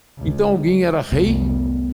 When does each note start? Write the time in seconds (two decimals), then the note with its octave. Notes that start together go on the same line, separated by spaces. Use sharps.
0.18 C#2
1.12 F1 C2 B3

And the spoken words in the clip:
Então alguém era rei